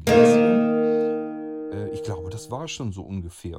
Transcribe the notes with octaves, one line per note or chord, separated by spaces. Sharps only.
D#3 A#3